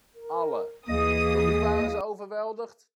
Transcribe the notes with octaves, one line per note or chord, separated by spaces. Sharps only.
A#4
D#2 E3 G#4 D#5 F5 D#6